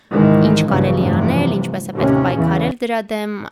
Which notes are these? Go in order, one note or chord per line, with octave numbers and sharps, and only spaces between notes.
C2 G#2 D#3 E3 G#3
A#1 G2 C#3 E3 F#3
F1 G2 C3 E3
D#2 A2 C3 C#4
E2 C#3 E3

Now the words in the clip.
ինչ կարելի անել, ինչպես է պետք պայքարել դրա դեմ։